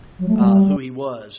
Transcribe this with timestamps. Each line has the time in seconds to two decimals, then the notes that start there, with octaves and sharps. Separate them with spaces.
0.19 F#3
0.28 A3
0.37 G3